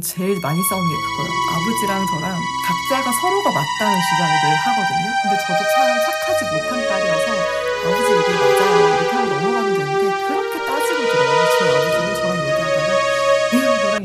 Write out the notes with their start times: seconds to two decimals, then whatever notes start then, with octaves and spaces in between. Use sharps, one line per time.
0.12 C#6
0.83 B5
2.28 C#6
3.00 B5
3.36 A#5
3.73 G5
5.18 D#5
6.62 C#5
6.98 C#5
7.34 B4
7.70 G#4
8.06 G4
10.23 A#4
10.60 B4
10.95 D#5
12.41 C#5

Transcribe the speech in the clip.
제일 많이 싸우는 게 그거예요. 아버지랑 저랑 각자가 서로가 맞다는 주장을 늘 하거든요. 근데 저도 참 착하지 못한 딸이어서 아버지 얘기에 맞아요. 이렇게 하고 넘어가면 되는데 그렇게 따지고 들어요. 그래서 저희 아버지는 저랑 얘기하다가 너랑